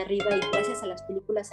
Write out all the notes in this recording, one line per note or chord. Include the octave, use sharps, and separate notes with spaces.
F5
G#5
C6
E5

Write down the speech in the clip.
arriba y gracias a las películas,